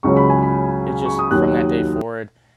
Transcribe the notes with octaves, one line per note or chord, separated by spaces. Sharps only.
C#2 C#3 F#3 C#6
B5
G#5
B5
C#6
D#6
D#2 D#3 F#3 F#6